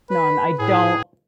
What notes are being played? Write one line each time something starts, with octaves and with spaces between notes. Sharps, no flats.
B4
A2 G#4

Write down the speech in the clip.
No, I'm, I don't,